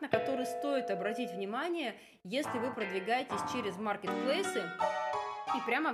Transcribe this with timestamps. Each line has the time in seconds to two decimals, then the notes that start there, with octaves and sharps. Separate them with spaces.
0.13 A4 B4 E5 F5
2.44 F#2 A2 E3 G3 A3
2.80 F4 G4 A4 A#4 C5 D#5
3.30 F2 G#2 B2 D3 E3 G3
4.07 G3 A#3 D4 F#4 D#6
4.44 F#4 F6
4.79 D5 D#5 F#5 A5 E6
5.13 G#4 G#5 B5 C#6
5.47 G5 G#5 A#5 C#6 D#6 E6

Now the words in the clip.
на который стоит обратить внимание, если вы продвигаетесь через маркетплейсы, и прямо